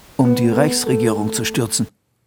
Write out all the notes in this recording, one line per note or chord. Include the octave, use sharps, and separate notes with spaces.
B3
A3
B3
A3
A3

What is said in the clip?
um die Reichsregierung zu stürzen.